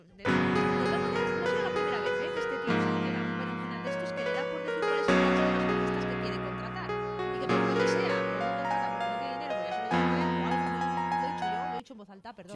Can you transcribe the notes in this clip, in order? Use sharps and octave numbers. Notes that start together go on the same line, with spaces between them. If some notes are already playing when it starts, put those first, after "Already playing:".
G#1 F#2 C#3 F#3 B3 B4
G#4
G#4
A#4
B4
G#4
B4
A#4
G#2 F3 A#3
C#5
C#5
B4
C#5
A#4
G#4
A#4
B1 B2 F#3 C#4 C#5
D#5
G#4
G#4
F#4
A#2 F#3 A#3 C#4 G#4
A#4
B4
C#5
F5
A#5
G#5
F5
D#5
F#5
F2 F3 B3 G#5
A#5
G#5
G#5
G#5
A#5
G#5
F#5